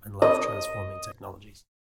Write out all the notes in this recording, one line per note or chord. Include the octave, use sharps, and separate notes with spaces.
D#5